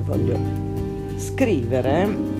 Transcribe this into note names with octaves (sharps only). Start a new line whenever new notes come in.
C2 C3 D#3 G3 D#4
C2 A#2 G#3 D#4
C4
C#4
D#4